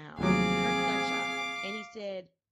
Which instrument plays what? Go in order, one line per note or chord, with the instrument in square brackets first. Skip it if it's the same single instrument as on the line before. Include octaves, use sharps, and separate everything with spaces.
[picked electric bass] F1 D#2 F#3 [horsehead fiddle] C4 G#4 [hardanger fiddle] F5 D6